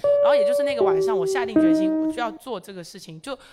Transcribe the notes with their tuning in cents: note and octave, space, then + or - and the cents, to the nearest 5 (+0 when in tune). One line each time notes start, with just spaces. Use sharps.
D5 -40
G4 -35
D#4 +20